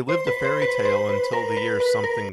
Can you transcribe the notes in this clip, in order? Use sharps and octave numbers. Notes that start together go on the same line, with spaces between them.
C5
B4
C5
B4
C5
B4
A#4
B4
B4
A#4